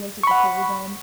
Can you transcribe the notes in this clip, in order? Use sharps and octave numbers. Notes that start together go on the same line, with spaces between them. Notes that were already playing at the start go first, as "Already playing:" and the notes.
F#5 B5 C#6